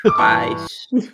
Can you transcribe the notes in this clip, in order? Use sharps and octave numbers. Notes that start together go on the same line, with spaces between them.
D6
G2 E3 B3 A5 C#6